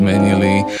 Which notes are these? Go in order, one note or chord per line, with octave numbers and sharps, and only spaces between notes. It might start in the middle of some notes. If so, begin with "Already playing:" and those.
Already playing: E3
F3 C#4 D#4
G#2
C4 D4
G#2